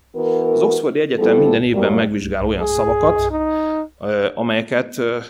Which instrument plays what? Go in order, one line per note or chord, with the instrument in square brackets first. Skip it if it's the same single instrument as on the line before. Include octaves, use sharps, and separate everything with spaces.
[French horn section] E3 B3 F#4 A#4
F3 G3 B3 E4 A4
F#2 G3 A#3
[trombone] G#4
D#4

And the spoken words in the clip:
Az Oxfordi Egyetem minden évben megvizsgál olyan szavakat, amelyeket